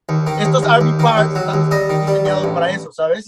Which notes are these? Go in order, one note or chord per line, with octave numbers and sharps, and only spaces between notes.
D#2
D#3
D#2
D#2
D#2
D#3
D#2
F#3
D#2
G3 D#5
D#3
G3
G2
A1